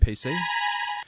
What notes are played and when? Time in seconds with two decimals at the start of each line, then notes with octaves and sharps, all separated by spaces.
0.21 G#5 A#5 B5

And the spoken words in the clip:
PC